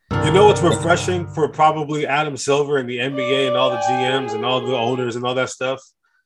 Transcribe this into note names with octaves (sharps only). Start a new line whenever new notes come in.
C2 G2 D3 D#3 D4 E6 F6
D5
G5 G#5
G#4
G#4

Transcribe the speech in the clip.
You know what's refreshing for probably Adam Silver and the NBA and all the GMs and all the owners and all that stuff?